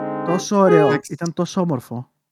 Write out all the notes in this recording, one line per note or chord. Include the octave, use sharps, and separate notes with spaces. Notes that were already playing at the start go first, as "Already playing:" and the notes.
Already playing: D3 G#3 C4 D#4
G4
G#4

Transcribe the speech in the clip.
τόσο ωραίο. Εντάξει. Ήταν τόσο όμορφο.